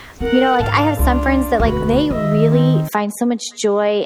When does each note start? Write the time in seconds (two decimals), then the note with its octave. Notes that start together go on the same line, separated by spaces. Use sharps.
0.21 C4 A#4 F#5
0.60 G#2 C#3 F5 A5
0.99 C#2 D4 F4
1.59 E1 D2 F#4 B4
2.10 D#3 D#5 E5
2.49 C4 D#4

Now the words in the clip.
you know, like I have some friends that like they really find so much joy